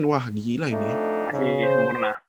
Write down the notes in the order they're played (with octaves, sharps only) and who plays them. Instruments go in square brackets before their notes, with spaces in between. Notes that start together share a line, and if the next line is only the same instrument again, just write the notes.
[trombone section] F2 D4 D#4 [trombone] A3
[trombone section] G#2 [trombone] C#3
[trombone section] C5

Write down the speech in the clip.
Wah, gila ini. ya. Masih sempurna.